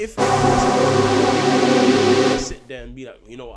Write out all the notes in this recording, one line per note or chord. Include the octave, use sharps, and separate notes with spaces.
G#2 C#3 B3 C4 F#4 G4